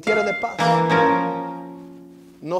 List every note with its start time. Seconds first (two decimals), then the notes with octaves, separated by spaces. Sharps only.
0.07 F5
0.59 E3 A#3
0.90 F3 C#4 A#4